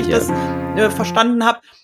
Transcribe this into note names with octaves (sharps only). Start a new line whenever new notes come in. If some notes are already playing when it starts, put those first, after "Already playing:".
Already playing: F#2 D3 F4
F2 C#3 F3
F3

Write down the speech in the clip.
ich, ich, das äh, verstanden habe.